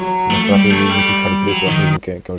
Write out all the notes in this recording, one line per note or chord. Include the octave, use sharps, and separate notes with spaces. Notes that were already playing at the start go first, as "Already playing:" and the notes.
Already playing: F#3
A3
G3
A3
G3
F#3
D#3